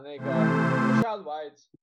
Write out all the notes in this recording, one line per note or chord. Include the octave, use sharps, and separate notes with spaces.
C3 E3 A3 C5